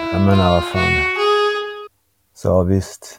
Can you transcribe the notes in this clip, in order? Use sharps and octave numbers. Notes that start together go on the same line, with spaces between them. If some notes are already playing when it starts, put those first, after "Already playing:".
Already playing: E4
F4
F#4
G#4